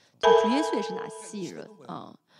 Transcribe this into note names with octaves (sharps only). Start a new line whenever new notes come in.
A4 A#4 E5 G#5 A5 B5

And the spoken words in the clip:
就主耶稣也是拿西人啊